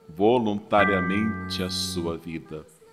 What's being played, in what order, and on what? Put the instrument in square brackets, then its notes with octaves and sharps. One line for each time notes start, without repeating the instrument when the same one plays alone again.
[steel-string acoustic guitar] F#2 [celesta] D6 G6 B6